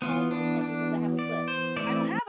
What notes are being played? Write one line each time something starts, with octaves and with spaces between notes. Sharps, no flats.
E3 B3 F4
D4
D4
D5
C5
E3 A3 C4 D5